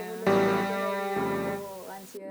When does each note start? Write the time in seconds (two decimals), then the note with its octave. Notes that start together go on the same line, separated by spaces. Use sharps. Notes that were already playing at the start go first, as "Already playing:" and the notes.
0.26 A1 A2 F#3 G3 B3 G4
1.16 F2 C#3 F3 A3